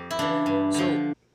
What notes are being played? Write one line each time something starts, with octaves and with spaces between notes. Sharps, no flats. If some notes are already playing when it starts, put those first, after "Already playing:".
Already playing: F2 G4
E4
C#3 E3 D4
G2
D3 F3